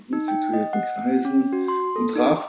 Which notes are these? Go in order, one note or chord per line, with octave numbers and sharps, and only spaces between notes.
D#4
G5
D#5
F#5
C#4
F#4
C6
A4
D#4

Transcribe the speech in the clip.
gut situierten Kreisen und traf